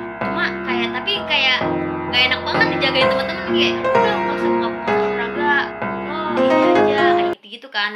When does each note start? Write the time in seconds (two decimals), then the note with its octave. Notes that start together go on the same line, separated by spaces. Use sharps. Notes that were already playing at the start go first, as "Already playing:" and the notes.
Already playing: C2 A#2
0.21 C2
0.67 A#2
1.15 F1
1.61 F2 D#3
2.07 F1
2.54 F2 D#3
3.01 C2 C5
3.48 A#2
3.84 C5
3.95 C2 A#4
4.41 A#2
4.88 C2 G#4
5.35 A#2
5.82 C2
6.28 A#2
6.37 C4
6.50 D#4
6.62 F4
6.75 G#1 G#4
6.98 F4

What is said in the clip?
cuma kayak tapi kayak nggak enak banget dijagain teman-teman kayak, "Lu udah nggak usah nggak usah olahraga, lo ini aja," kayak gitu-gitu kan.